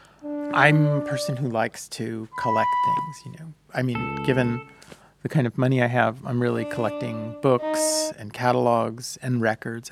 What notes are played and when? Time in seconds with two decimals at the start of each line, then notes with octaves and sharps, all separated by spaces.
0.24 D4
0.85 D5
2.35 B5
3.95 C#2 A4
6.50 D4
7.60 D#4